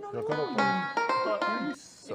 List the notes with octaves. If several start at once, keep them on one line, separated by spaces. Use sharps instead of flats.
B3
C#4
A#4
C5
F4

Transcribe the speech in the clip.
Ja katsotaan kissa.